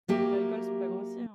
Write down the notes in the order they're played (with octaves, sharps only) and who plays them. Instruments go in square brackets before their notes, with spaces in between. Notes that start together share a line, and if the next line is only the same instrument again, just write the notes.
[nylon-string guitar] F#3 A#3 G4 E5